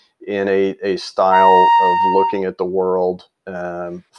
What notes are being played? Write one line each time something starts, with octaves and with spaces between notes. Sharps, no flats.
A#5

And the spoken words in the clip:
in a, a style of looking at the world um,